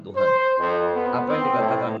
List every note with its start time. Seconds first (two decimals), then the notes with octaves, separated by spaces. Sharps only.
0.16 C5
0.57 F2
0.93 B3
1.26 C4
1.57 A2